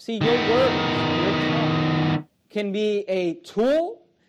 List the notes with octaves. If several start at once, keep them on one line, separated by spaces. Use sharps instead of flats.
D#3 B3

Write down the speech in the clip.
See, your words and your tongue can be a tool